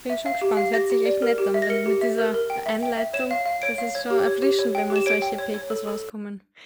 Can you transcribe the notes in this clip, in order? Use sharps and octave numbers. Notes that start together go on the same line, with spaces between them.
E5
F5
G4
F5
G4 A#6
G4
D5
A#4
G4
E5
A#6
A#4 C#7
G4
E5
A#4
A#4
G5
E5
G5
E5
C#5 E7
F5
F5
C#5 D7
F5
C#5
G4
C#5
G4
C#5
G5
G4
E7
C#5 D7
G5
C#5
C#5
A4
A4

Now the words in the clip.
Bin ich schon gespannt. Hört sich echt nett an, wenn mit dieser Einleitung das ist schon erfrischend, wenn mal solche Papers rauskommen.